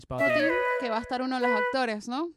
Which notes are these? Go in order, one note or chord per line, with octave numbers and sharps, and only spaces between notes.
E5
D#5
C#5
B4
B4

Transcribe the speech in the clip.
Spotting, que va a estar uno de los actores, ¿no?